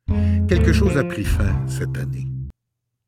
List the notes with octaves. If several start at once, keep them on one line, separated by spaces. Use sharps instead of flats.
F2 G#3
D2 G#2 F3 A3
F3
D#1 G#1
C2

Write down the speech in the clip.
Quelque chose a pris fin cette année.